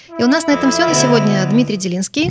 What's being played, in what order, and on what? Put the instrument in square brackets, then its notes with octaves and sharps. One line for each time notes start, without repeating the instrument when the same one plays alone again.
[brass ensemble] E4
[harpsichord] F2
D2 B2 D3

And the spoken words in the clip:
И у нас на этом все на сегодня. Дмитрий Делинский.